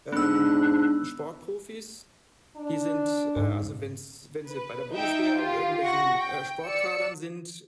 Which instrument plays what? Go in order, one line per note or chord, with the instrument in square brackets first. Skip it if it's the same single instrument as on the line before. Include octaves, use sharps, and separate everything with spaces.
[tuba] G#2 [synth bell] B3 E6 [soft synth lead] D4 [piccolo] F#6
[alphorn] D4
[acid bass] G#2
[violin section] B4
D#4 E5 G5 G6 D7
F4 G4
F#5 C#6 A#6
G5
D5 E6 C#7